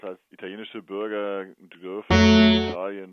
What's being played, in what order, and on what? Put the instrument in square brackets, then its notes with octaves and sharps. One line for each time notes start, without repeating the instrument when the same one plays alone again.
[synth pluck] F2 [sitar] F#3 [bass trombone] A3